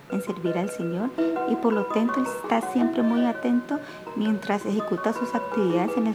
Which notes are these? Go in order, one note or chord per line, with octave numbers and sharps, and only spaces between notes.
B4
F#4
B4 D#5
B4
B4
F#4
E4 B4 E5
F#4 B4 F#5
F#4
B4 B5
F#4 D#5 D#6
F#4 C#5 C#6
A#4 B4 A#5
F#4 G#4 G#5
F#4 C#5 F#5
E4 F#4 E5
F#4 D#5
C#5 D#5
F#4 C#5
F#4
C#5 D#5
F#4
F#4 A#4 A#5
C#5
C#5
F#4
F#4 D#5 D#6
C#5 C#6
F#4 B4 B5
B4 C#5 B5
G#4 B4 G#5
E4 G#4 G#5
G#4 B4 G#5